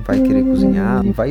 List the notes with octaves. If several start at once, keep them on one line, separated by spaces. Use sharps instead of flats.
C4
G3